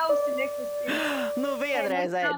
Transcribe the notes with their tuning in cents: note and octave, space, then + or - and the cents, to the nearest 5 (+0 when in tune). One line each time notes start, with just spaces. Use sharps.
D5 -15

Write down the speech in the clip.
ausi nekustīja. Nu, vienreizēji,